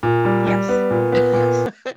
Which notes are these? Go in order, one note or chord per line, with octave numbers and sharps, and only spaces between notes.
A#2
G3
G3
B3
A#2
B3
A#2